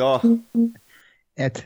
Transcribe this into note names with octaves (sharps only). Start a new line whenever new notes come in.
A#3
A#3